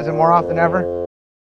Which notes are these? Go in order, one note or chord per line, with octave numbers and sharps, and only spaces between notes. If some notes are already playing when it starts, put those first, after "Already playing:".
Already playing: A#2
F2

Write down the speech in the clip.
Is it more off than ever?